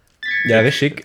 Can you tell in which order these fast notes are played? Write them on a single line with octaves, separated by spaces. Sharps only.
A6 B6 G#6 C#7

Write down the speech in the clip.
Ja, richtig.